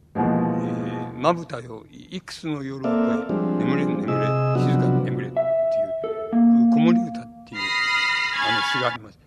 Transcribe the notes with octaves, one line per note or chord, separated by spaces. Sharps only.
D#2 B2 E3 F3 G#3
A#3 C4 A4 D5 E5 F5
F3 G3 G#3 C4 D4
C3 G#4 D#5 E6
C3 F3 F#3 B3 D4 F#4
E5
A4
A#3
B5 D#6 F6 A#6 C7
G#5 B5 C#6 F6 G#6 A6